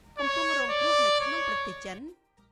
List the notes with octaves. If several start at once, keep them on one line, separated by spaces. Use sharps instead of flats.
C#5
D5
C#5